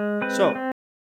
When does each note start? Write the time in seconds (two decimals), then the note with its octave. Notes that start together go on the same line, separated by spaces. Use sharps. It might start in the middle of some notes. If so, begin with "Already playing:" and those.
Already playing: G#3
0.22 C4 B4
0.55 C4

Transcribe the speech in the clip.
So,